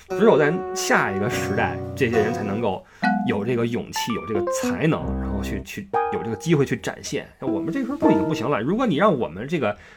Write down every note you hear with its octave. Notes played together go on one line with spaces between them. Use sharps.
F#3 F#4
C#2 F#2 B2 D4 C#6
C#3 F3 B3 F#4
F#3 G#3 B3 F#5 F#6
A5
D6
F4
C5
B3
C2
A#4 G5 G#5 D#6
E4
D#4 E4 A#4 A5